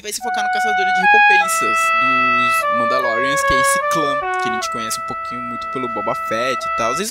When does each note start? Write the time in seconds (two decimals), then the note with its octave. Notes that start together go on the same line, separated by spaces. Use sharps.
0.23 F#5
1.03 G#5
1.42 E5
2.63 D5
3.02 C#5
3.42 C#5
3.82 D5
4.22 F#4
4.63 E5
6.61 E5